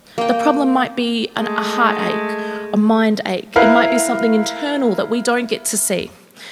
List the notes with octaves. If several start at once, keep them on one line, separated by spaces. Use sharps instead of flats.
A#3 G5
G#3 A3
E4 A#4 B4 F5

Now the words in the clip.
The problem might be an, a heartache, a mind ache, it might be something internal that we don't get to see.